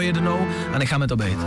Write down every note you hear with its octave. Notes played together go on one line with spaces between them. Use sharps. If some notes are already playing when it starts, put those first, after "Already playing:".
Already playing: F2 E3 A3
G4
A4
B4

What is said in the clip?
jednou a necháme to být.